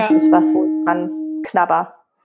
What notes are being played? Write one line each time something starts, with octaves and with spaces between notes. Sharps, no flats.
D#4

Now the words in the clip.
Das ist was, wo ich dran knabber.